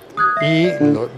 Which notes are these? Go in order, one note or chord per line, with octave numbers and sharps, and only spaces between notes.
D#6 F#6 G#6
E5 C7
D5
D3